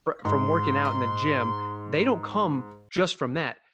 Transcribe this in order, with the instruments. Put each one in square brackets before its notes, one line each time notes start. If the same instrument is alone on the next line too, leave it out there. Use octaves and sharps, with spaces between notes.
[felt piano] G#2 [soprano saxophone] C6